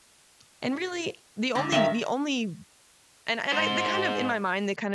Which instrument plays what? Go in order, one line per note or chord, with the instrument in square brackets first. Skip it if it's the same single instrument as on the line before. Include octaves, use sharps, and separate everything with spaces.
[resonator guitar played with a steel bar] G#2 D3
[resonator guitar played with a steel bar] G2 D#3 [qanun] E5
[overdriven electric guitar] G#2 C5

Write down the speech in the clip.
And really the only the only and and I they kind of in my mind they kind